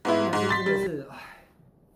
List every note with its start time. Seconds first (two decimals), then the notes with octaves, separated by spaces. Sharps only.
0.05 G#2 B3 E4
0.33 G#2
0.49 C6 A6 B6
0.66 G3